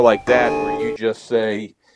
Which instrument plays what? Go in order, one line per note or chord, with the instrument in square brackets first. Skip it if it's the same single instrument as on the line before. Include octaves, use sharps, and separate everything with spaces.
[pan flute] G5
[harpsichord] D#2 [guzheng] D3 [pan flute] G5
[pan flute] G#5
A4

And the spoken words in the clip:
like that, where you just say,